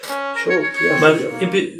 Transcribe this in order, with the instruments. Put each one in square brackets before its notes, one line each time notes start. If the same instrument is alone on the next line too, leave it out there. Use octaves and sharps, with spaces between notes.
[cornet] C#4
[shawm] A#4
C#5
C#5
C#5
[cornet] C4
A#3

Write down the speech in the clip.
zo, ja, Maar zo-